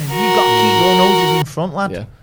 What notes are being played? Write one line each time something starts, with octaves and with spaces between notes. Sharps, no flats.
F#4 A#4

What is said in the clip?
him. You got to keep your noses in front, lad.